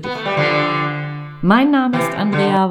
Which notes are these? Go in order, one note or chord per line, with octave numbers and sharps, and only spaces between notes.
B3
A3
G3
D3 F3
C3 E3
D3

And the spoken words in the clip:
dich. Mein Name ist Andrea